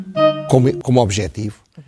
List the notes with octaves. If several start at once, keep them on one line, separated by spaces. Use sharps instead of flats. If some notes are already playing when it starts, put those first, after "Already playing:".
Already playing: F#3 G3
D3 D#4 D#5
F4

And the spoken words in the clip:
como, como objetivo.